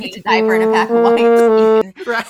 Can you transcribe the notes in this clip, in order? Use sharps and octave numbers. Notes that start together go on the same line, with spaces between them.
A3
A#3
A#3
A3